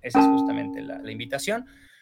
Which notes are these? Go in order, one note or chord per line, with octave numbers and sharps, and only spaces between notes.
C#4 A#4 A5